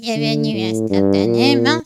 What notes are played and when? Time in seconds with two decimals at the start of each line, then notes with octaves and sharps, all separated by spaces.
0.16 D3
0.53 A2
0.90 G2
1.26 A#2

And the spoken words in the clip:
devenu instantanément